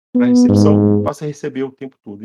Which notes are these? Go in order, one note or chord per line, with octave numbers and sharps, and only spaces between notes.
B3
G#2